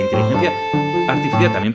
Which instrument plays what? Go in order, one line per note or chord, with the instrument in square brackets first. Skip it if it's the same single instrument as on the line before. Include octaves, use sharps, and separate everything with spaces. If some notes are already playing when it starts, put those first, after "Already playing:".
Already playing: [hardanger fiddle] C5
[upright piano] A2
[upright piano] G2 [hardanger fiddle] A4
[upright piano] D3
F3
D3
A2